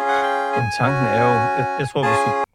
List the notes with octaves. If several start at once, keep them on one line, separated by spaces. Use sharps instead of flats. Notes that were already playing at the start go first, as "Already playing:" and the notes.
Already playing: C#4 F4 G#4
F#5
G5
G#5
C#4 F#4
C#4 F4 G#4 A5
G#5